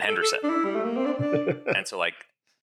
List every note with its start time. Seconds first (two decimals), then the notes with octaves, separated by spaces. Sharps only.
0.08 A4
0.21 A4
0.44 D4
0.50 E4
0.64 G3
0.75 A3
0.85 A#3
0.96 C4
1.06 D4
1.21 D4